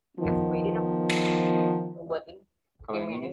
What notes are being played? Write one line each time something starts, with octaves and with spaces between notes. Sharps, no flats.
D#3 F3 B3